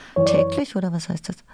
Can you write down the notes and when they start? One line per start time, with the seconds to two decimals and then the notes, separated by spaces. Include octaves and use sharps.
0.16 F#2 E3 C#5
0.26 D5
0.34 C#5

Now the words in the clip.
täglich oder was heißt das?